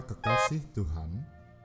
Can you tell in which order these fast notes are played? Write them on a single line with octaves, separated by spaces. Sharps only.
G#5 D#5 C5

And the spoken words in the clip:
kekasih Tuhan,